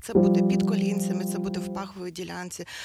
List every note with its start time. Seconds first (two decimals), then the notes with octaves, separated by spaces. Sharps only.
0.15 F3 G3